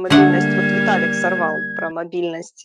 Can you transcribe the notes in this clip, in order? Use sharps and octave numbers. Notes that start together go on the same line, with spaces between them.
D3 G3 A3 A#3 F#5 G#6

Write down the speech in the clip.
мобильность, вот Виталик сорвал про мобильность